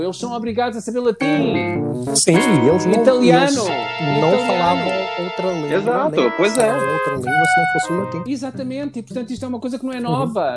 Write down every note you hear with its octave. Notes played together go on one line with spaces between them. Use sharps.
D#3 C#5 G5 G6 C#7
C#3 F3 A3 A#3
G#2 F3 C7 C#7
A#2 D3
B2
C#3 A3
D#4 F#4 B4 C#5 C6
A4 A#4 E5 F5 A5
D4 E4 A#4 E5
G#4 C5
F#5
D#4 C5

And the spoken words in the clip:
Eles são obrigados a saber latim. Sim, e eles não, italiano, eles não italiano. falavam outra língua. Exato, pois é. outra língua se não fosse o latim. Exatamente, e portanto isto é uma coisa que não é nova.